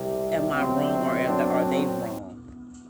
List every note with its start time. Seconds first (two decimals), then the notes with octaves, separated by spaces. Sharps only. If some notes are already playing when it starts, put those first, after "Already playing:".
Already playing: C2 C3 G3 C4
0.54 D2 C3 F#3 C4
1.27 F#2 F#3 C4 D4
1.64 C4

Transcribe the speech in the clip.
am I wrong or are they wrong?